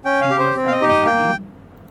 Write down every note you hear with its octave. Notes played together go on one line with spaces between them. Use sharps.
C#4 G5
F5
G4
C5
C4
F5
D#5
D#4 G4
D#5
A#3 G5